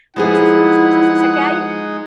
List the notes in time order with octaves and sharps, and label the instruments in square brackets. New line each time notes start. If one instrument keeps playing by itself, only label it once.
[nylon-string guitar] F3 B3 G#4 [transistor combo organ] G#3 D#4 [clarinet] E4 [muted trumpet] F#5